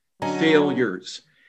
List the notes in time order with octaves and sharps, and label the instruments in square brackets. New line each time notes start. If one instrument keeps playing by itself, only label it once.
[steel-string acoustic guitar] D3 C#4 [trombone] F#3 [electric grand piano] D#5 G#5 A#5